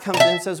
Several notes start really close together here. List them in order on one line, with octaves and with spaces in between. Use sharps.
A#5 A5 E5